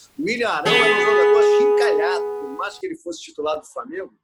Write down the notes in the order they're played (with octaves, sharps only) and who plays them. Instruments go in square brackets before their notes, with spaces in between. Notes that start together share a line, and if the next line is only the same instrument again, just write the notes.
[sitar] B3 G#4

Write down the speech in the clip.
O William Arão era um jogador achincalhado, por mais que ele fosse titular do Flamengo,